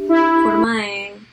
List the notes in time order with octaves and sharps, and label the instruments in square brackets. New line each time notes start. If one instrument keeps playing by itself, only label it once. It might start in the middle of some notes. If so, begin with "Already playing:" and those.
Already playing: [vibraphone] D4 G4 E5
[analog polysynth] E4